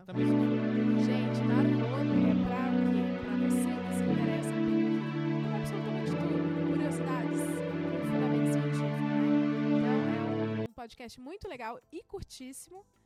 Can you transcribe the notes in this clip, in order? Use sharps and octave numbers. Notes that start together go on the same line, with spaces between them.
B2 A3 D4
F#2 F#3 B3
D3 A3 E4
F#2 E3 D4
D3 A3 D4
A2 A3 E4